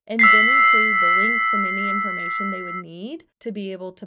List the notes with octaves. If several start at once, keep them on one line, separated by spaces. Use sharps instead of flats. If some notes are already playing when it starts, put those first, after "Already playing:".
E6 B6 C7